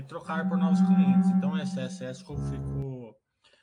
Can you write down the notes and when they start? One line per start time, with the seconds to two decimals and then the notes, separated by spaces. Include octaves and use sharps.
0.24 F#3 G3
2.32 C#2